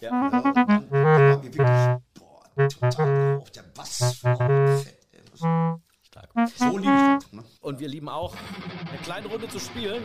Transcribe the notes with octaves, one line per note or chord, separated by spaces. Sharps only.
B3
C#4
B3
C#4
B3
G#3
C#3
D#3
C#3
C#3
B2
C#3
B2
D#3
C#3
B2
B2
B2
C#3
E3
A#3
B3
C#4